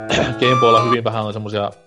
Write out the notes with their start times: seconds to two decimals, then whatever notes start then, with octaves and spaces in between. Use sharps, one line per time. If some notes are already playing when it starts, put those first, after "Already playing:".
Already playing: A2
0.09 C#4
0.43 A2 D6
0.77 G#3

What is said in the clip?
Game Boylla hyvin vähän on semmosia